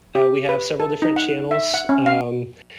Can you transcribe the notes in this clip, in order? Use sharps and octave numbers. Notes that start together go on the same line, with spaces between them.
G4
B4
A4
D#4
F#5
E5
F#5
C#4
F5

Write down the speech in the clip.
Uh, we have several different channels um,